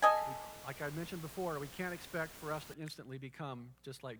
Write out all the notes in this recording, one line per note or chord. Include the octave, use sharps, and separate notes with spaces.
A4 D#5 G#5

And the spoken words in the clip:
We, like I mentioned before, we can't expect for us to instantly become just like